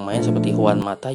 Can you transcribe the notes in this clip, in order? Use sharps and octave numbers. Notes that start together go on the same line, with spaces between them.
A#2 F3 A3 D4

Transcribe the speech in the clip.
main seperti Juan Mata